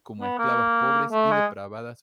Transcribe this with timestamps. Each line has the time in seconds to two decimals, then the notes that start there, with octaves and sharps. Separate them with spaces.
0.20 B3
0.39 A#3
1.12 A3
1.31 G#3